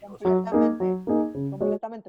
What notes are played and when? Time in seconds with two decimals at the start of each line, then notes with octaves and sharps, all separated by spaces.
0.25 F#3
0.52 A#3 D#4 G#4
0.80 F#3
1.07 A#3 D#4 G#4
1.34 C#3
1.61 G#3 F#4 C#5